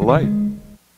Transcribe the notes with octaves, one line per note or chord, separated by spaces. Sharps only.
F3
D#3
C#3
G#3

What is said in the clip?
light.